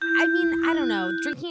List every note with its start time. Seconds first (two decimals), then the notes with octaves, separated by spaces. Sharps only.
0.02 E4 G6
0.63 F#6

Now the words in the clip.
I mean i don't know drinking